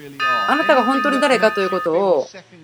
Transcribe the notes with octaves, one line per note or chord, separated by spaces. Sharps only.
D#6 G6 A6 D#7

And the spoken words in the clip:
あなたが本当に誰かということを